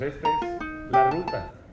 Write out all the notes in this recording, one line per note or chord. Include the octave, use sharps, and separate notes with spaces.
A#5
F4
D#4
G4
A5
A5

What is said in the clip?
esta es la ruta.